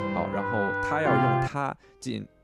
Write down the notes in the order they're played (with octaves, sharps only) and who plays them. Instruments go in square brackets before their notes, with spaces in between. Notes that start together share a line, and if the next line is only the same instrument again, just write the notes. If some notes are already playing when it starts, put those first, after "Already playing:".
Already playing: [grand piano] G2 E3 G3 [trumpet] C5
[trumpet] B4
[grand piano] C3 F3 C4 G4 [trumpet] F4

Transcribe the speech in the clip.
好，然后他要用他尽